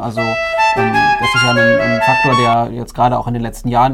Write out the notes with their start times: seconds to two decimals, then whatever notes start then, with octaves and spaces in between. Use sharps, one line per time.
0.17 E5
0.57 A5
0.76 G4
0.93 G#5
1.22 C6
1.35 F6
1.56 C#5
1.78 E5
2.01 A5
2.31 C#6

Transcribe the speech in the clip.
Also ähm, das ist ja ein, ein, Faktor, der jetzt gerade auch in den letzten Jahren